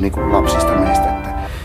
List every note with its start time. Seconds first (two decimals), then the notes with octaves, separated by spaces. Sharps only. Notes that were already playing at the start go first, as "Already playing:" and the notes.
0.17 E2 C3 E3 C5
0.31 C5
0.44 E2 E3 D5
0.54 E5
0.63 D5
0.73 G2 D3 E5
0.86 G5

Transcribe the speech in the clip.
niin kuin lapsista meistä, että,